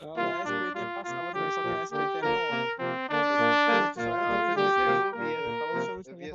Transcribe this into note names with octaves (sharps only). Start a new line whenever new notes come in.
C3 G3 A#3 F4
A#2 G3 A#3 D4
A#2 G3 A#3 F4
C3 A#3 F4
D3 F3 A#3 G4
A#2 F3 A#3
D3 A#3 G4
D3 F3 A#3 A#4
C3 A#3
C3 F3 A#3 C4
D3 A#3 D4
A#2 A#3
D3 G3 A#3
A#2 A#3 F4
A#2 G3 A#3
D3 G3 A#3 G4
C3 A#3
A#2 G3 A#3 A#4
A#2 A#3
C3 F3 A#3